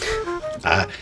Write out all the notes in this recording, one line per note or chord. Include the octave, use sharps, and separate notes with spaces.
A4
F4
D#5
G#4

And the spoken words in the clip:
А,